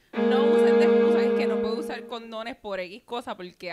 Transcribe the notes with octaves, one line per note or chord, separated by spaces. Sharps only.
G#3 A#3